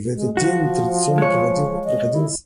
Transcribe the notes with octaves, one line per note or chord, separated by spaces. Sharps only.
G#3
F3 F#4
G#3 C#5
D#5
E4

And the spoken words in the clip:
в этот день традиционно проводил, проходил